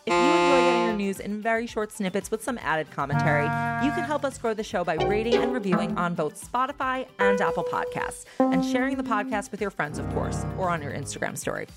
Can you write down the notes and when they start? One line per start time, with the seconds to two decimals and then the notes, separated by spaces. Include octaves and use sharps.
0.10 F3
3.12 G#1 D3 A#3
4.98 B1 C#3 F#4 G5
5.32 C#4 G4 G#4 B4
5.72 F3 G#3 A3 G4
7.21 B4
8.40 C4
9.90 C2 G2 D3 D#3 A#3
10.76 G#2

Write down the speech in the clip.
If you enjoy getting your news in very short snippets with some added commentary, you can help us grow the show by rating and reviewing on both Spotify and Apple Podcasts, and sharing the podcast with your friends, of course, or on your Instagram story.